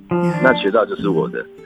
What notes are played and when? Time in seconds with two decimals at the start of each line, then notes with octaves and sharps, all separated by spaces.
0.11 F3
0.34 D4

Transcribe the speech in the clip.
那学到就是我的，